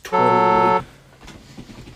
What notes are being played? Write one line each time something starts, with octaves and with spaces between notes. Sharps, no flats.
F#3 A4